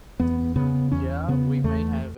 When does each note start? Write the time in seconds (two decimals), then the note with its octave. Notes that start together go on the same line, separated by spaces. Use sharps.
0.20 E2 B3
0.56 C#3 B3
0.91 E2 C#4
1.28 C#3 B3
1.64 E2 A3